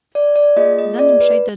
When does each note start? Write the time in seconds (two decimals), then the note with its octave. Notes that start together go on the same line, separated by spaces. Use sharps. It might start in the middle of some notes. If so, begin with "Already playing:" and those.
0.15 D5
0.36 D5
0.56 A#3 F4 G#4 D#5
0.79 D#5
0.99 D5
1.21 B4